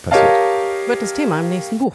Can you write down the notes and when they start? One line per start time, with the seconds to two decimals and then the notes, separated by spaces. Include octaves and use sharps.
0.11 G4 A#4 C#5 D#5 F5 A5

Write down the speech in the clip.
passiert. Wird das Thema im nächsten Buch